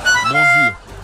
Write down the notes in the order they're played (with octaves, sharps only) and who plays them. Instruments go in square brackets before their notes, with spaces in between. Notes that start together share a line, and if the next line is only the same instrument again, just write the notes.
[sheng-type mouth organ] F#6
B5
E6
F5